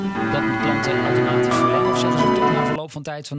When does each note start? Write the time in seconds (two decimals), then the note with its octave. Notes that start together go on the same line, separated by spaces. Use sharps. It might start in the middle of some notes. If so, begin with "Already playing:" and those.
Already playing: G3
0.15 A2
0.37 A2
0.60 A2
0.83 B2
1.06 B2
1.28 B2
1.51 E4 D6
1.73 B2
1.85 B5
1.96 B2
2.19 A3 B5
2.42 D3